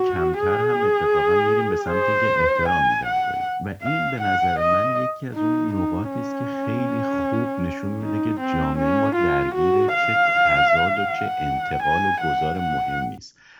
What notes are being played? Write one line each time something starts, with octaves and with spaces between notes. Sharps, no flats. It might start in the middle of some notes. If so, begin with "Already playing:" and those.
Already playing: F#4
G#4
C5
G#5
F#5
F5
F#5
D#5
D#4
D#4
C#4
D#4
C4
C#4
F4
F#4
F5
F#5
G#5
F#5
F#5